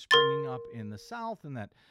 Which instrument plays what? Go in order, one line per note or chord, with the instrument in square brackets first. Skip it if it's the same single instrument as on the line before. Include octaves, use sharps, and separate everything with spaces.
[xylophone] A#4 C6 A6